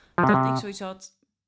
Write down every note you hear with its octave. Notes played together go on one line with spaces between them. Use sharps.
F3
C3
G#3
C3